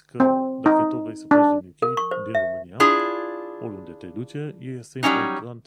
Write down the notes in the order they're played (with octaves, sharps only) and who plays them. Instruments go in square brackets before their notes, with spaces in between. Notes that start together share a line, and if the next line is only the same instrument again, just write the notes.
[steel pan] C4
D#4
D4
[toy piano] A#4
C#6
C5
E5
[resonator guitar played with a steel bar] D4 E4 F4 G#4
F#3 G3 A#3 C#4 D#4